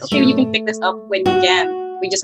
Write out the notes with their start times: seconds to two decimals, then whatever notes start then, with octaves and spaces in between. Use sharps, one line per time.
0.12 A3
1.26 F#4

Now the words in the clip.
That's okay, you can pick this up when you can. We just